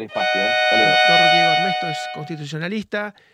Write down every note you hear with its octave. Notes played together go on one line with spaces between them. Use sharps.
D#5 F#5